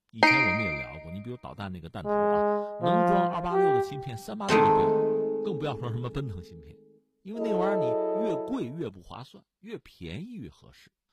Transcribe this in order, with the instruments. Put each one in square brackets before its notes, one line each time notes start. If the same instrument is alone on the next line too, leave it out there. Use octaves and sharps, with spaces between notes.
[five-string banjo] D#4 [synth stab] C7 D7
[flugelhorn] G#3
F3
G4
[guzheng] D#3 G#3 A3 C4
[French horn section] F#3 E4 G#4 A4 D#5